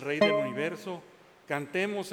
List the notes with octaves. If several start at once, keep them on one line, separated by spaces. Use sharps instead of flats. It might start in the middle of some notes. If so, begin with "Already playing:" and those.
G#3 D#5 C6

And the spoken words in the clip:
Rey del universo, cantemos